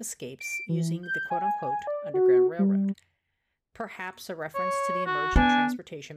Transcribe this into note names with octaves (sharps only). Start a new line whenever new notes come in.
D7
E3
G6
G#5
D5
F#4
G3
C#5
F#4
B3 D4 G#5